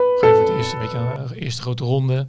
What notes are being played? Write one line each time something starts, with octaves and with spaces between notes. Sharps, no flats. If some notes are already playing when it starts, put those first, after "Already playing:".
Already playing: B4
A4